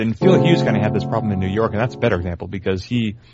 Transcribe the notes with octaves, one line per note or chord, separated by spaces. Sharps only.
C#3 F#3 A3 C4 F4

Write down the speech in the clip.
And Phil Hughes kind of had this problem in New York, and that's a better example because he